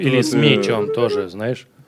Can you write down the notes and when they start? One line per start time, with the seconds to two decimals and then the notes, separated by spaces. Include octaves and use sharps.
0.22 D#4
0.32 C#4
0.43 D#4
0.54 F#4
0.65 A4
0.77 G#4
0.87 A4
0.99 B4
1.09 G#4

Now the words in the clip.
или с мечом тоже, знаешь?